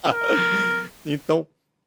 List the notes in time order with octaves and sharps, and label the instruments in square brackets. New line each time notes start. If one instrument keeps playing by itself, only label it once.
[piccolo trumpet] A#4